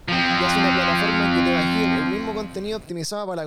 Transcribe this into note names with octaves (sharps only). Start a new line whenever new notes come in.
F3 C4